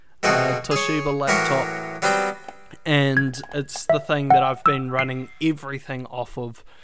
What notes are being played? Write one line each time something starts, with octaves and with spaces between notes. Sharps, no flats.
B2 A3 C4 F#4 G#4
G#4 C#5
A2 E3 F#3 A#4 E5 C#6
F#3 G3 B3 C4 C5
G#6
E5
F#5
E6
C7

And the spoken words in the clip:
uh, Toshiba laptop, and it's the thing that I've been running everything off of